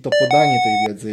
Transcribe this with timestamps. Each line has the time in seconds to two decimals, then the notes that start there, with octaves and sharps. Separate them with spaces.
0.12 D5
0.31 F#5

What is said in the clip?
to podanie tej wiedzy